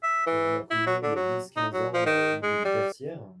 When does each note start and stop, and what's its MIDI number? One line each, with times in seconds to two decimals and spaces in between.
0.03 0.23 76
0.26 0.57 52
0.70 0.86 64
0.86 0.96 54
1.03 1.12 50
1.16 1.40 54
1.57 1.67 63
1.73 1.88 54
1.94 2.02 53
2.06 2.35 51
2.43 2.60 56
2.65 2.88 55